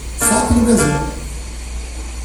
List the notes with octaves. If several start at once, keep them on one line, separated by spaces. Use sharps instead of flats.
A#2 A3 A#3 D4
A#3 D4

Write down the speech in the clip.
Só aqui no Brasil.